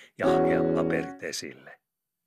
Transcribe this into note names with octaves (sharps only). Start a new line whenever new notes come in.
E2 C#4 F#4